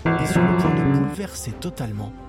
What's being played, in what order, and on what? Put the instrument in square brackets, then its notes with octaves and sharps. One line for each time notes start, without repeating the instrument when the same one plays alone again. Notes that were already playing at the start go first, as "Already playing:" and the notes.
[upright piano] G#1 [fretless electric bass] E3
[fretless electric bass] D#3
F#3
[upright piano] F#2 [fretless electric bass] F3
[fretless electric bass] F3
[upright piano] D3 [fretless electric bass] E3
[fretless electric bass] C#3